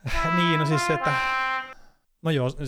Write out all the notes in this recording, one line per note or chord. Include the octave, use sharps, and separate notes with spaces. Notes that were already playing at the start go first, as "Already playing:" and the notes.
E4
F4
C4